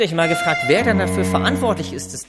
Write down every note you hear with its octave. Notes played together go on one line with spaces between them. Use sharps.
F5
F#2